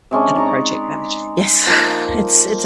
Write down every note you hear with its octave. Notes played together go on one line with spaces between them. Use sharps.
C3 G#3 C#4 D4
D#4 D5 A#5 C#6
F3 A#3 D#4